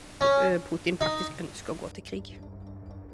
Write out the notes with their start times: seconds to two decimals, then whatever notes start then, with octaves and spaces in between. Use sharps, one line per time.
0.21 C#4
1.01 D#4